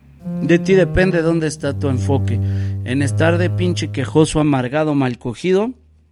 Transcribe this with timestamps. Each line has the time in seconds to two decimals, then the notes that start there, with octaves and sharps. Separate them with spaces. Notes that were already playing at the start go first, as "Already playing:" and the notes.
0.23 F3
0.69 D#3
1.62 G2
2.99 G#2